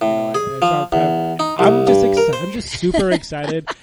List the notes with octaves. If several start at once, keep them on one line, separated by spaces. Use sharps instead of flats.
A2
G#4
F3
E2
D#4
C2
G2
A#4
C5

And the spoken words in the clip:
You know, I- so I've have I'm just excited. I'm just super excited.